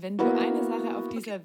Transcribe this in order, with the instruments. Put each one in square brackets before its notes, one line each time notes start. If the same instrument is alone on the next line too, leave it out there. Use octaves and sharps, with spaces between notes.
[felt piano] A#3 B3 E4 F#4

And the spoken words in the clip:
Wenn du eine Sache auf dieser okay.